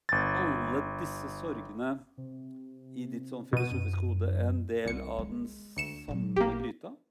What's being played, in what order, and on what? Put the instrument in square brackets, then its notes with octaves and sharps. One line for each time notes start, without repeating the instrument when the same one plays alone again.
[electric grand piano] G1 A6
[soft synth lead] C3
[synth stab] B2 D#7 [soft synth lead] F#4
[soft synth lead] F#2
[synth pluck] C2 C#7 [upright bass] G3
[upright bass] G#3
[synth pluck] D2 C#7 E7
[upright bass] A#2 F#3
[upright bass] A1 [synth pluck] A#3 G4